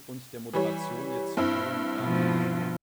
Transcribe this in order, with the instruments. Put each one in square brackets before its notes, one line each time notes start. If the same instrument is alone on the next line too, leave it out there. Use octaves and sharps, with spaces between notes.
[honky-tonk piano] E3 G3 C#5
G2 C4 E4
[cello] B2 F3